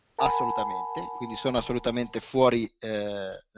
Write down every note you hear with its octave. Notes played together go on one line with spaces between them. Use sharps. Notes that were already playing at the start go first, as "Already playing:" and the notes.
A#4 F#5 G#5 A5 B5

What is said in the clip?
assolutamente, quindi sono assolutamente fuori, eh,